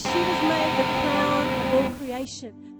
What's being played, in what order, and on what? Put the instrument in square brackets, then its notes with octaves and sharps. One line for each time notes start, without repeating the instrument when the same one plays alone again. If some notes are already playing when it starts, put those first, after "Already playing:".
[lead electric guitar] E2 C4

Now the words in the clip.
she was made the crown of all creation,